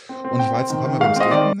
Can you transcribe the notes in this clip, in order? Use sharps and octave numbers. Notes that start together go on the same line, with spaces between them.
C4
C4
C4 G5
C4
D#3
D#3
G#3 F5
C4 D#5
D#3 D5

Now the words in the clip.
Und ich war jetzt ein paar Mal beim Skaten.